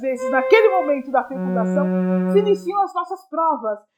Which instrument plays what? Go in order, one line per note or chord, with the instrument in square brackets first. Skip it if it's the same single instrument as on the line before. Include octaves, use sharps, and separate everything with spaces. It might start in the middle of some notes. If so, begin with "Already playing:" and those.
[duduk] C5
F#3